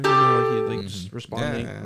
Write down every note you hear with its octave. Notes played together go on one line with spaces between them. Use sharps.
G4 A4